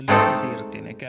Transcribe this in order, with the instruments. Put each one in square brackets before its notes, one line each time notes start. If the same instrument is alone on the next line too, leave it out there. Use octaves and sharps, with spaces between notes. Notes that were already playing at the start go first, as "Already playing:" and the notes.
[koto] G#3 A3 C4 D#4 A4